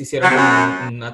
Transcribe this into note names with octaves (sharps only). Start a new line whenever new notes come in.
F#3
C3
F#2